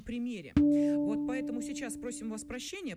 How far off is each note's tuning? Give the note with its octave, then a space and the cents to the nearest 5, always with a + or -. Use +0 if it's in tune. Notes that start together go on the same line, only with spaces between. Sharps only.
D4 -5